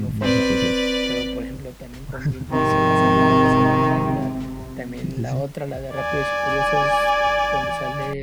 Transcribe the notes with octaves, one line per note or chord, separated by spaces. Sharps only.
C4 B4 D5
G#1 C3 D#3 F3
D5 G#5